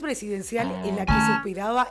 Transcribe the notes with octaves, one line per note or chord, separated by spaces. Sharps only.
C2 F#2
D#3 A3 C#4 G#5 A5